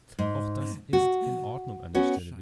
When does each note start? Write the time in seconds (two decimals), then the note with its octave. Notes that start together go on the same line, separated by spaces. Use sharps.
0.19 G#2
0.93 F#4
1.95 B3 C#4 F#4